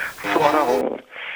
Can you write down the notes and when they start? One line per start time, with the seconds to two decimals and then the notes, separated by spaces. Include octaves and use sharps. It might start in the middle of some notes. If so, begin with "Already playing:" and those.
0.24 G2
0.40 A#2
0.51 E4
0.68 G#3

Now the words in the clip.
Forderung.